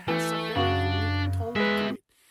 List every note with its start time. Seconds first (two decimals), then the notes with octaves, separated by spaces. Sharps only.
0.08 E3 A3
0.56 F#2 C#3 D4 F#4
1.56 G#3 B3 B4 E5